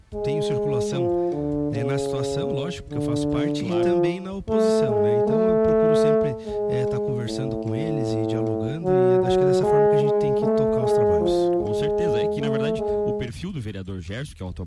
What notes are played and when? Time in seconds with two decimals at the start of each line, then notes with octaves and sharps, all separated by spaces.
0.14 G#3
0.93 F3
1.32 D3
1.72 C#3
2.90 D3
3.69 F3
4.49 A3
4.88 G#3
5.27 A3
6.46 G#3
7.25 A2
7.65 A2
8.84 F#3
9.23 F#3
9.63 G#3
10.02 G#3
10.42 A3
10.81 G#3
11.20 F3
11.60 G#3
12.39 A3
12.79 G#3